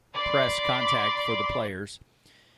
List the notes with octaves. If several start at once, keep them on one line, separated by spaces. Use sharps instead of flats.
D5 B5 C6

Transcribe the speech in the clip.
press contact for the players,